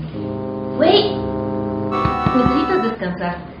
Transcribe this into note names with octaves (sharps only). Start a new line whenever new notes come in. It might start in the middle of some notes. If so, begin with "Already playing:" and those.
G#2 C3
B3 F#4 G4 C#6 E6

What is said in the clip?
güey, necesitas descansar.